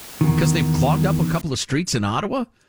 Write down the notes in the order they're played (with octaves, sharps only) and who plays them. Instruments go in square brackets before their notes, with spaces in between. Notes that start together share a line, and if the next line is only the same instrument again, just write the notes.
[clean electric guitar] E2 D#3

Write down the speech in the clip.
Because they've clogged up a couple of streets in Ottawa?